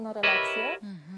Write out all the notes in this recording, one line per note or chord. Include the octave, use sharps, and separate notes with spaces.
E4 G4 A#4 B4 C#5 D#5